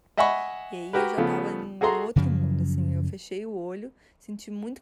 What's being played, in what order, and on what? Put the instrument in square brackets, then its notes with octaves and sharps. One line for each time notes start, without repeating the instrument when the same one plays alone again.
[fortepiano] D#5 E5 F#5 G#5 B5 C#6
F#4 G4 A#4 B4
C#3 F3 A3 B3
F#4 G#4 A4 A#5 C6
[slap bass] F#2 C#3 F3 F#3